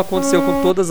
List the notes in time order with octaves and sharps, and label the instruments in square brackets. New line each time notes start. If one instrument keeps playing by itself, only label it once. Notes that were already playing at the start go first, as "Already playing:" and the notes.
[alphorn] C#4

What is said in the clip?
aconteceu com todas